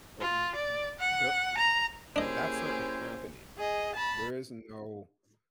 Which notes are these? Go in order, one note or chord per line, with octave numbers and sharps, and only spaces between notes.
F4
D5
F#5
A#5
A#3 C#4 D4 E4 G4 G#4 C5 D#5
G#4 D#5
A5 B5